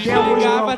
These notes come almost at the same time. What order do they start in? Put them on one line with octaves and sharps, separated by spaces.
G3 G#4 A4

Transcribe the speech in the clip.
Até hoje, Ligava meu...